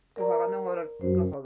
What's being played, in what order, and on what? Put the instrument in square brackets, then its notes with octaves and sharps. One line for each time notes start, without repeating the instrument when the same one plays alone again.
[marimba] A#4 D5 A#5
[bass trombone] F#2 [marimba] C5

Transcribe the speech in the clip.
кухаганын орор